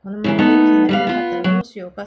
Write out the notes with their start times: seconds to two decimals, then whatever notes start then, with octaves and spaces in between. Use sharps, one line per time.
0.24 C#3 E3 A#3
0.38 A3 B3 D#4
0.89 G3 B4 F5
1.07 B3 F4
1.44 F#3